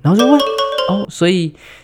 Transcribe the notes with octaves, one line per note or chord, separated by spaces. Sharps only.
A4 D5 D6
C#5 C#6
A4
C#5 C#6
D5
C5 C6